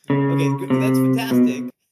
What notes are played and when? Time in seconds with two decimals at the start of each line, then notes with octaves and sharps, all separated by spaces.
0.10 C#3
0.70 C3
1.31 B2